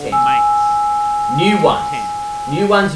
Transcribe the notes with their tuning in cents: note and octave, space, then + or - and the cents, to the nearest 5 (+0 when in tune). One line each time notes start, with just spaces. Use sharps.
G#5 +0 E6 +0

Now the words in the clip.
10. mates. new top ones. 10. New ones